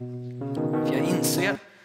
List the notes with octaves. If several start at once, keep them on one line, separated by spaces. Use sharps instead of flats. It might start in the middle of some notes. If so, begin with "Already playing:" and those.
Already playing: B2
C#3
B2 D#3
B2 D#3
C#3
C#3
B2
C#3